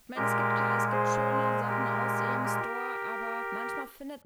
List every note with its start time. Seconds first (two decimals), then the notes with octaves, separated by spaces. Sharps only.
0.16 A#2 G#3 G4 A#4
0.91 G#4 C5
1.68 G4 A#4
2.44 G4 A#4